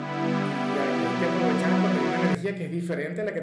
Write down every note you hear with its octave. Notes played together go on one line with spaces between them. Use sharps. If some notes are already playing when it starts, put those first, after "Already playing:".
Already playing: D3 G3 B3 E4
G3 B3 E4 G4
F#3 B3 E4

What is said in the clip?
Y, y, hay, que aprovechar cuando hay una energía que es diferente a la que